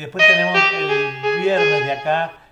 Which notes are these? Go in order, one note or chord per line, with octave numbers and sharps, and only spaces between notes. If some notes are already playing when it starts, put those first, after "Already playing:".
D#5
G4
G#4
G#4
G#4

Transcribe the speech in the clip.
después tenemos el viernes de acá,